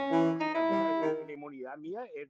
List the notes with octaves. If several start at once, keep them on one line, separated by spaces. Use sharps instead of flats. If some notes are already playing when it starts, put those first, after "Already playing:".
Already playing: C#4
E3
D#4
E4
G3
D#3